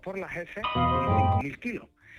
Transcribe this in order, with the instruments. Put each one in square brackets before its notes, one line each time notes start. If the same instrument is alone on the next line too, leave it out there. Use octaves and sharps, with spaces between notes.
[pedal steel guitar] D#5 B5 D#6
[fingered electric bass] E2 [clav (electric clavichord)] B2 [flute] F5
[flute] C5
[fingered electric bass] F#2 [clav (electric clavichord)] A2 G#3 [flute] G5